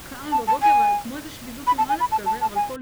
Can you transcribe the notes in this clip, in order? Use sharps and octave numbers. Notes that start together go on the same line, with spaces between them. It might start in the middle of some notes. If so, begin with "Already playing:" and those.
A5
A5
G#5
B5
A5
G#5
B5
A5
A5
A5
G#5